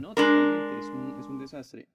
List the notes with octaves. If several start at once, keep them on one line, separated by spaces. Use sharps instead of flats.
G#3 D4 A#4